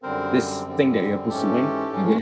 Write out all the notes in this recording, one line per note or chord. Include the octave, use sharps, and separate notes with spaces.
F#2 D3 G3 C4 A#4 C5
F#2 D3 G3 C4
G#2 E3 G#3 C#4 G4 A4
G#2 E3 G#3 C#4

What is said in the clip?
this thing that you're pursuing would Mhm.